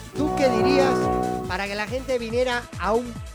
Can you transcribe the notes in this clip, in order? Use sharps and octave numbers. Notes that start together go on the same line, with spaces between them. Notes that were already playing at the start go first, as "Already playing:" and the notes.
B1 F#4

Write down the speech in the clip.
¿Tú qué dirías para que la gente viniera a un